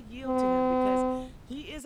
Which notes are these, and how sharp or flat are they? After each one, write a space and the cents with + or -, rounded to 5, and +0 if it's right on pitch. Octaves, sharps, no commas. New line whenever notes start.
C4 -40